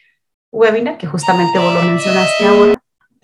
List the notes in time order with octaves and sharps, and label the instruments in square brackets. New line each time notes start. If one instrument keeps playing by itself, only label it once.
[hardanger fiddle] A#5
D5 E5
D#5 E5
[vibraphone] A#3 G#4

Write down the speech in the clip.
webinar, que justamente vos lo mencionaste ahora.